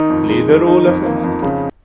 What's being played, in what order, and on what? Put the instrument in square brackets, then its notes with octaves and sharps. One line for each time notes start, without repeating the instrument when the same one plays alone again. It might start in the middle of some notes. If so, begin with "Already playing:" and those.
Already playing: [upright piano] D#3 D#4
F2
G#3
F2
D#3 D#4
F2
A#3
F2
C#3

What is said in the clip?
play the role of a honey.